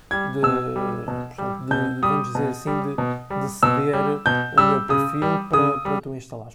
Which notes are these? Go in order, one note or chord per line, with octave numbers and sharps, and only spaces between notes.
G3 G#6
B2 E6
G3
B2
G3
B2 G6
G3 D#6
B2
G3
B2
G3
B2 E6
G3
B2 G6
G3 E6
C#3 D#6
G3
C#3 D#6
G3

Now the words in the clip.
de, portanto, de, vamos dizer assim, de, de ceder o meu perfil para, para tu instalares.